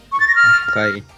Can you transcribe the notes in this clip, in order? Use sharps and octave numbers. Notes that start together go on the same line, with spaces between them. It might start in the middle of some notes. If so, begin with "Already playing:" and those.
C#6
A6
A#6
F6